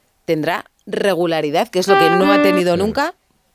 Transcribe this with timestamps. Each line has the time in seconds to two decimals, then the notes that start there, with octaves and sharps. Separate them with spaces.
1.89 G4
2.23 D4